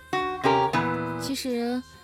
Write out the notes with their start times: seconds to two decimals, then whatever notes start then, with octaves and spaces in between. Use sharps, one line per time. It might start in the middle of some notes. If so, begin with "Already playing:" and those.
0.13 F#4
0.44 C3 C#4 G4 A#4
0.73 A#2 E3 B3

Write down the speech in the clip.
其实